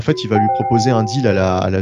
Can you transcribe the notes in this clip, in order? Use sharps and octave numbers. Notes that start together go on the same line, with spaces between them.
F#4
G5
C5
G5
F#4
C5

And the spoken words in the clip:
fait il va lui proposer un deal à la, à la